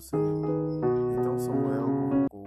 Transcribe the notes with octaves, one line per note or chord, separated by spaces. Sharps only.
D#3 G#4
G#4
D#3 B4
B2 F#4
B2
C#3
C#3
C#4